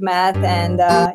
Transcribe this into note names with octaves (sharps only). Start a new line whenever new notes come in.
G2 G3 C#4
F3 A#3 G4 C5